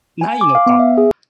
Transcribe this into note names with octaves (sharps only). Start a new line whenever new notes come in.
G#5
D6
F5
B3
E5
G#4